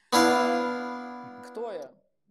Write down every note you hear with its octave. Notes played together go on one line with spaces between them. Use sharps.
B3 D4 E4 F5